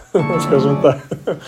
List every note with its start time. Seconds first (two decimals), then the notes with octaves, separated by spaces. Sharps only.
0.17 D3 A#3 E4 A5 C#6
0.33 F2 D3 E6
0.46 F#2 F3 A3 C#4
0.68 G#4 D5